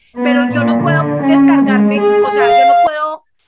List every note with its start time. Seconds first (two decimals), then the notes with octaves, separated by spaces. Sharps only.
0.16 B3
0.52 A#2
0.83 D3
1.23 C#4
1.65 G#3
1.97 G#4
2.40 F5